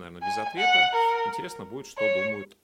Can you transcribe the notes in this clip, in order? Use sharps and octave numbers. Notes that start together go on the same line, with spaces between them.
G#5
F#5
A#4
C#5